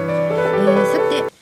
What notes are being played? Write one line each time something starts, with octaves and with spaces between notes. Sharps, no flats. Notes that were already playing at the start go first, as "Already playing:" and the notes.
Already playing: G2 E3 B4 C#5
D5
A4
B4
A4
G4
C#5
B4
A4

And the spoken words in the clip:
えー、さて、